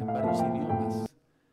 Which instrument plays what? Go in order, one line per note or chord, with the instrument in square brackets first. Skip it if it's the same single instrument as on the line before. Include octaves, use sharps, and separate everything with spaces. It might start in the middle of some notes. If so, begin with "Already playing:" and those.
Already playing: [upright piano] A2 F#5
F5
E5
F3 A#3 F5
G5
A2 G5